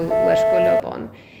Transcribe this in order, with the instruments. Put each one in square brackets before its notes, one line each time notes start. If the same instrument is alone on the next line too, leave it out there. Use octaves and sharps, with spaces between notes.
[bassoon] A3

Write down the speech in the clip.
hoërskoolloopbaan.